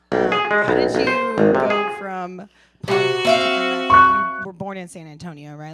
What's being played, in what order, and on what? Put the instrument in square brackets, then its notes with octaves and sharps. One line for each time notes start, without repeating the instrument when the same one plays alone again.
[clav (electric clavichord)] B1
G#4
G#3
B1
B1
C5
G#1
C3
G#4
[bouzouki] C3 F#5 [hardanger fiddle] F#4
[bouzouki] C4 E5 F5
[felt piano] C#6 F#6